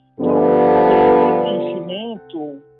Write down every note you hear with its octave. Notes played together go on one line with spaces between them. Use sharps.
G2 D3 F3 B3 D4 A4